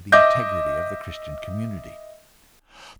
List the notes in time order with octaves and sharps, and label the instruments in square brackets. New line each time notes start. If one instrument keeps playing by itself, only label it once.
[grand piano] D#5 E5 D6 G6 A#6